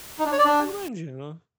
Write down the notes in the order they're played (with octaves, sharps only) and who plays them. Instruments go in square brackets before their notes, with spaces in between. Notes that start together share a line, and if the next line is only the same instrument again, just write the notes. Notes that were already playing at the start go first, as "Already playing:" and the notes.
[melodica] D#4
D4
C#5
D5
D4